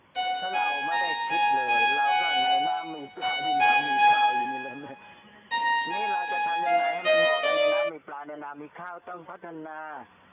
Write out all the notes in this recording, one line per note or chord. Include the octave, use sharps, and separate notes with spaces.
F#5
G#5
A#5
G#5
G#5
F#5
F#5
G#5
G#5
A#5
G#5
G#5
F5
D#5
D5